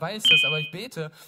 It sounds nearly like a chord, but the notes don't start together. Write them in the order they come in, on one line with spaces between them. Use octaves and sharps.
G7 F#7 D#7